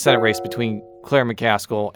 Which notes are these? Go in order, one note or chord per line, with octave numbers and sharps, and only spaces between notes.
F4 A#4 C#5 F5 F#5